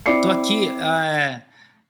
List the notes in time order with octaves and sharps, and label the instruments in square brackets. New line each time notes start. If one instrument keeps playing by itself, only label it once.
[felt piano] C4 E4 D5 D6 C7 C#7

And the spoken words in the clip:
Tô aqui. É...